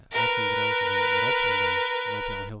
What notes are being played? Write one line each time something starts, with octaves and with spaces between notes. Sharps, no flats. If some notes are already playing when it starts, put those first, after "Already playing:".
A#4 B4